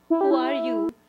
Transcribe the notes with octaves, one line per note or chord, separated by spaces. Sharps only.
E4
G4
E4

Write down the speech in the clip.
Who are you?